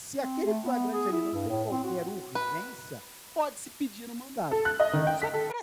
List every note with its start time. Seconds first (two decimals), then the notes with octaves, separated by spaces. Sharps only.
0.22 C4
0.45 A3
0.64 B3
0.93 G#4
1.12 E4
1.34 G2
1.48 A2
1.71 C4
1.84 F#4
2.35 B4
4.51 A4
4.65 F#6
4.80 D#5
4.93 D#3
5.07 G5
5.22 B6
5.34 A4